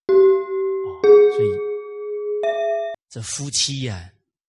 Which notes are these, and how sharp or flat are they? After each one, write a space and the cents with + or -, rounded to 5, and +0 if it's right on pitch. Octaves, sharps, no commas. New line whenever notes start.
G4 -25
G#4 +5
E5 +20